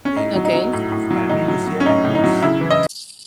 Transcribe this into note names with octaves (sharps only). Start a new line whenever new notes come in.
C#4
A2 D#4
F#3
D#4
F#3
A2
A2
F#3
A2 D#4
F#3
F#3
C#4
A2 D#4
A2
D#4
F#3
C#3 E4
E3
D#5